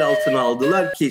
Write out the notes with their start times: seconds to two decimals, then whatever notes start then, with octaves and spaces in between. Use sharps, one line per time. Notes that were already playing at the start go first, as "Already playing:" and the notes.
Already playing: D#5
0.62 C#5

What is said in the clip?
altına aldılar ki